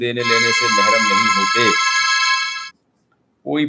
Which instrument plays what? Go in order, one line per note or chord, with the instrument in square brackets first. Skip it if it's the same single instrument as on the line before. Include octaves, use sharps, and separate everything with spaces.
[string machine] C6 E6 G#6 C7 C#7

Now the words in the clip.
دینے لینے سے محرم نہیں ہوتے پوئی